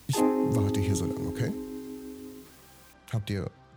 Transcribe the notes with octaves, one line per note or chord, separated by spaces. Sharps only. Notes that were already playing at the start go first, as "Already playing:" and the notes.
C4 D#4 F#4 G#4 A5